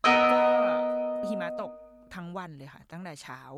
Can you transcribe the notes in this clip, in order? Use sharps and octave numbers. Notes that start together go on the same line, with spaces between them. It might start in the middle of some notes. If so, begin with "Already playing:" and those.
B3 A#4 D#5 E6